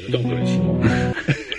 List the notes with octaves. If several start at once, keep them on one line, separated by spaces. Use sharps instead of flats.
B2
B3
F#3
E2
B2
B3